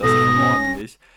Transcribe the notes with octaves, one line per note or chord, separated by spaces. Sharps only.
G#2 B2 A4 D#6 A#6
C#4